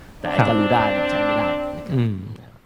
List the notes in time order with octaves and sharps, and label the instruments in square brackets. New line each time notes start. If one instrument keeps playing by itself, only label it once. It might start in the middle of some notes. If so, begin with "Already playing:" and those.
[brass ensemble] C4 D4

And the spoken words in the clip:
แต่ไอ้ครับ Garuda เนี่ยใช้ไม่ได้นะครับอืม